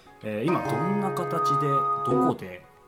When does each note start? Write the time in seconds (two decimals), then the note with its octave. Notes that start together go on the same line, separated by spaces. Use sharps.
0.48 D#4 F4
0.65 C#3 F4 G#4
1.36 D#6
2.11 C4 F#4 B4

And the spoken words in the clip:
えー今どんな形でどこで